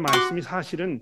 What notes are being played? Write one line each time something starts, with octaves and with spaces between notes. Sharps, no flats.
C#6
F#4 C6 D6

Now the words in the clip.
말씀이 사실은